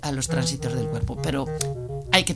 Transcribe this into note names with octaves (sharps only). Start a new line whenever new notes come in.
E3
D#3
C#3
D#3
C#3
B2
C#3
B2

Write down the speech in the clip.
a los tránsitos del cuerpo. Pero hay que